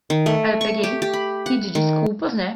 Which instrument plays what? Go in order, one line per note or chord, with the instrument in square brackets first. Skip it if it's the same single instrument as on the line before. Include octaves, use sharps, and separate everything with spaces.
[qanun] D#3
A3
C#6
G4
G4
B5
F#5
D#3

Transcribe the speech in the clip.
Aí eu peguei, pedi desculpas, né?